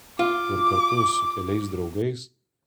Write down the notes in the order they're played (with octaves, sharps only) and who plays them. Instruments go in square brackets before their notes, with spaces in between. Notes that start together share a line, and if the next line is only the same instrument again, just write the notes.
[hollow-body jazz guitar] F4 [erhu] D6